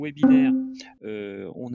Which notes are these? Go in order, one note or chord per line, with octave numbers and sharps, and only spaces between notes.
C4